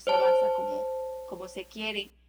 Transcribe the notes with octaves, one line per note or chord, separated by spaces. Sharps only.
C5 C#5 A5